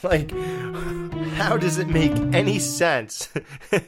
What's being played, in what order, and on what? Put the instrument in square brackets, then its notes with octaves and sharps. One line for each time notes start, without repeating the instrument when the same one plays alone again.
[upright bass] D#3
[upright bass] E3 [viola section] F#4
[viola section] F4
[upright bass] D#3 [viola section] E4
[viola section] D#4
[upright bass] D3 [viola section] D4
[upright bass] C#3
A#2
C3
[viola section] D4